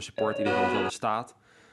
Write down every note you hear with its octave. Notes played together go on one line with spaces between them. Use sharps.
C#5
B3 F#4
G#4 A#4 B4